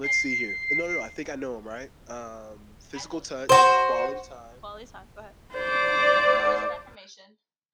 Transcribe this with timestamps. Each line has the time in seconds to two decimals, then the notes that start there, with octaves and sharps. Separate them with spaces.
0.03 C7
3.49 F#4 C5
5.54 C5 D5